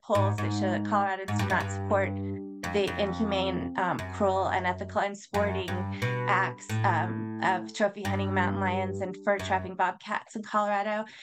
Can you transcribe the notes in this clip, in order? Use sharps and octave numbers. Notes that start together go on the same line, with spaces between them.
G#2
G#2
G#2
G2
F#2
G2
F2
F2
F#2
F#2
G2
B2
A2
G2
F#2